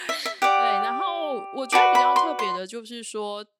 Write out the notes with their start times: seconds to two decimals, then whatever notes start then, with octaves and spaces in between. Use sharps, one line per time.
0.09 E5
0.25 E5
0.42 G4 D5 F#5
1.72 F#4 B4 D5 A5
1.95 B5
2.16 C6
2.39 C6